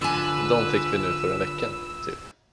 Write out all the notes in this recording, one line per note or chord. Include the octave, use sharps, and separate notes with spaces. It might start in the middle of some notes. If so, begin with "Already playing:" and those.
D3 F4 B4 G#5 E6